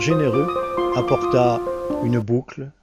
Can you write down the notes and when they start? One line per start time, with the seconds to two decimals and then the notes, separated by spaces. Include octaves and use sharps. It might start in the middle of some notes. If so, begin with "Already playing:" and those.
Already playing: F4
0.10 C5 D#6
0.33 F4 D6
0.48 D#6
0.56 C5
0.63 D6
0.77 F4 C6
0.92 C6
1.00 F4
1.08 D6
1.22 F4 D#6
1.45 F4
1.67 C5
1.90 D4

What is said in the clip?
généreux apporta une boucle,